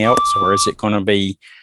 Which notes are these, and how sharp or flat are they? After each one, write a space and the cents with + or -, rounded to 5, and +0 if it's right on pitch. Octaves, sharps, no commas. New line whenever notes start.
D6 -5